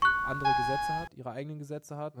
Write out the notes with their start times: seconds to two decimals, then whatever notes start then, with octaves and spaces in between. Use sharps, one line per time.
0.02 C#6 F#6
0.45 G#5